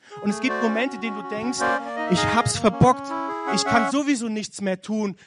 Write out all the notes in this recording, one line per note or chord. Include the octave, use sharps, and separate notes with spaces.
G#4
A3
F#4 C5 D5
C#4
F#4
C#4
F#4
C#4
A#3 C5 D5
A#3
D5
D#4 D#5
E5
G#4 D#5 F5
A#3
A#3
C#4
C#4
E4
G#4
C#4 E5 F#5
C#4 E5 F#5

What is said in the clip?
Und es gibt Momente, in denen du denkst, ich hab's verbockt. Ich kann sowieso nichts mehr tun.